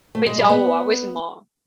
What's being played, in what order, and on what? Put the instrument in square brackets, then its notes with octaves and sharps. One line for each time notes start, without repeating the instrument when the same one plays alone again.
[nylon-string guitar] A3
G#3
G3
B3